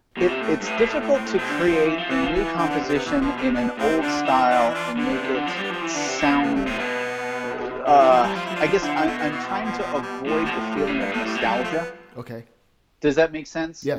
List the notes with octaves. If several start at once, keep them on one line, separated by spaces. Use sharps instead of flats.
B2 G3
C3
A2 A3
G2
A2 B3
B2 G3
A2 A3
A2 A3
A2 C4
A2
D4
B2 C4
D3
F3
F3
E3
F3
E3 B3
F3
E3 B3
D3 C4
B3 D4
C3
C4
B3
B2 E3
B2 F3
C3 G3
B2 B3 D4
D4
A2 C4 E4
C3
D3 D4 F4
E3 C4 E4
D4 F4
E4
D4 F4
D3 B3 D4
C3
C3
D3
F3 D4
G3 C4
B3
F3 C4
E3
D3 B3 D4
C3
D3 C4
B2
A2 B3
G2 A3
A2 C4
B2 B3
C3 B3
E3 B3 D4
F3 C4 E4
G3 C4 E4
F3 F4
E4
F3 D4 F4
F3
D3 C4 E4
C4
B2 A3
B3
E3
F3
F3
F3
F3
G3
A2 F3
B2 G3
A2 F3
F3
G2 G3
A2
G2 B3
A2 A3
A2 G3
B2
A3
G3
F3 A3
B3